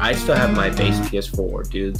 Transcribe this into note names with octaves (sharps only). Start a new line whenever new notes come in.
A#3
G#3
E3
G#2